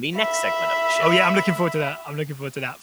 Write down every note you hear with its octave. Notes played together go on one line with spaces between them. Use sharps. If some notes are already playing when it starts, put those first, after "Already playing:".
E5 B5